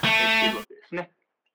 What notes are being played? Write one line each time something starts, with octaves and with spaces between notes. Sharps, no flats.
A3